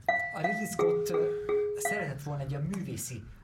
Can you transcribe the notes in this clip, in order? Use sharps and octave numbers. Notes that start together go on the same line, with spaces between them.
F5
F5
G#4
G#4
G#4
F5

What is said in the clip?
a Ridley Scott ö, szeretett volna egy ilyen művészi,